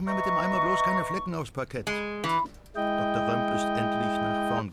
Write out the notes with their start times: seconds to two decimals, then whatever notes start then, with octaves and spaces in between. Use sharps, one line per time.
0.07 B4 D#5 E5 A#5 C#6
1.87 G#3
2.24 E3
2.76 G#3 E4 D#5 G5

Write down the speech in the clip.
mir mit dem Eimer bloß keine Flecken aufs Parkett. Dr. Römp ist endlich nach vorn